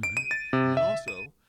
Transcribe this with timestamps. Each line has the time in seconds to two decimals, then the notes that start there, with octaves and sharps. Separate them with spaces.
0.03 D7
0.17 D#7
0.31 A6
0.53 C3
0.77 E5
1.08 D#7